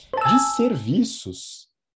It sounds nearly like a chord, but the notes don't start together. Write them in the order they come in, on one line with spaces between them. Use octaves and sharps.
C5 A5 E6 G#5